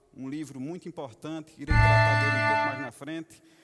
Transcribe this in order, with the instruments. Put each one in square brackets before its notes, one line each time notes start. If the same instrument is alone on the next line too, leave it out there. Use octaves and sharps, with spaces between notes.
[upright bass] A2 [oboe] D4 [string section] E5 A5 C7